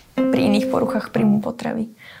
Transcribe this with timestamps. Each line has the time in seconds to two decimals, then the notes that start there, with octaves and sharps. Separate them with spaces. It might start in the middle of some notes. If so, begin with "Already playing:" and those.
0.18 C4
1.17 C#2